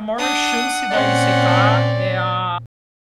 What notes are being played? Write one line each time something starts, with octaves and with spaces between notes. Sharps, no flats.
D4 F#5 D#6
A#2 C4 C#4 D5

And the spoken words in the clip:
maior chance da LCK é a,